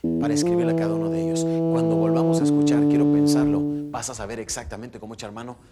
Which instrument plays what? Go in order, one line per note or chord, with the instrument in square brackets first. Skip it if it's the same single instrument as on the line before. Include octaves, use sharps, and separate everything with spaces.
[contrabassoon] E2
D3
F3
E3
D3